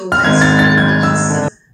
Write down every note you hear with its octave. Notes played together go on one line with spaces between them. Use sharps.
F6
G#1 G#2 G#3 G#6
A6
A6
G#6
E6
D3